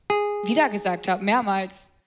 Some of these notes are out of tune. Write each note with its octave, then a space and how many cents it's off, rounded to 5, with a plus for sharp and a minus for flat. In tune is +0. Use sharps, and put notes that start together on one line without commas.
G#4 -10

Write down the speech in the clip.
wieder gesagt habe, mehrmals,